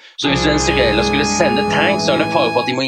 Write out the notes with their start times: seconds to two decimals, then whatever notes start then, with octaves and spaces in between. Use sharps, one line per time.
0.24 C2 F3 D4 G#4
0.64 G2 G#3 G#5
1.65 A1 E3